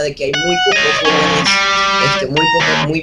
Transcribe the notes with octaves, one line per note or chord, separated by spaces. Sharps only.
F#5
C#5 D#5
F3 C#4
G3
A#5
D#2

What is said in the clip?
de que hay muy pocos jóvenes, este, muy, poco, muy